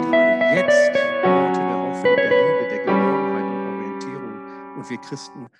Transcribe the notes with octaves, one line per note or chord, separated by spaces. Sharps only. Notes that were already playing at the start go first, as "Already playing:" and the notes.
Already playing: E3 B3
E5
E5
C#5
D5
C#5
F#3 C#4 F#4
B4
C#5
B4
G3 C#4 G4